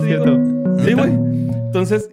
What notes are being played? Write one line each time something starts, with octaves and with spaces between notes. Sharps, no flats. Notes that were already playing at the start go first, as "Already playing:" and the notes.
Already playing: D#3 C#5
B3
F#3
A#2
A#2